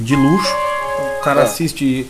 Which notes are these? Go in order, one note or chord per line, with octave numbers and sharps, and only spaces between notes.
G#5 C6
C#5 D5 C6
G#4
D#6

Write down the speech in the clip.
de luxo, o cara É. assiste